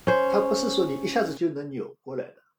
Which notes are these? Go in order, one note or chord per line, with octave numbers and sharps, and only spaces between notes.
C#4 C5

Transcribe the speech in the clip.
它不是说你一下子就能扭过来的，